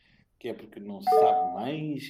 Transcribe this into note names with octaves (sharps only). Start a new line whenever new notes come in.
F#5
A4
D#5
F#5